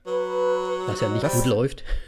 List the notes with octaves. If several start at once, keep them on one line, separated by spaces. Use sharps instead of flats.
F#3 B4
F#3 C5
D#5
G3 C5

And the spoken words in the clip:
Was ja nicht Das- gut läuft.